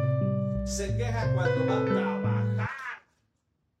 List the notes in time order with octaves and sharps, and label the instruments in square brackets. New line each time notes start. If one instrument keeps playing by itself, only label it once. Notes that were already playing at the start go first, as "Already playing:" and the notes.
Already playing: [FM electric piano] A2 C3 [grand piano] D5
[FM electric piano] G3
B1
A2
[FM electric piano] C3 [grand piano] C5
[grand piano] B4
[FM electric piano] C4
[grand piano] A4
A4
[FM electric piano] G3 [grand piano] B4
[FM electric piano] A2